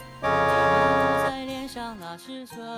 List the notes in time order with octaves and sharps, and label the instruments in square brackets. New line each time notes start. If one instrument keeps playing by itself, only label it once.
[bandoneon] F2 C#3 C#4 C#5 D#5 D6